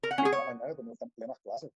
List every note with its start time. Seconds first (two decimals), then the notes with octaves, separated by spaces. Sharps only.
0.03 A#4
0.11 F#5
0.18 C#4
0.25 G#4
0.33 C#5